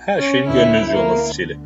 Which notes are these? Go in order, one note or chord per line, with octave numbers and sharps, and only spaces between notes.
C#4
E4
A#3